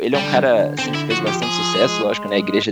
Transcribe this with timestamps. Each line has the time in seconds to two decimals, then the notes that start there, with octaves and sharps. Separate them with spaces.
0.15 D3 G3
0.47 D3
0.79 D3 C4
0.95 E4
1.12 F3 F#4
1.28 G4
1.43 F3 G#4
1.75 G#3
2.07 G#3
2.40 G#3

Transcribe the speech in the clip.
ele é um cara, assim, que fez bastante sucesso, lógico, né? A igreja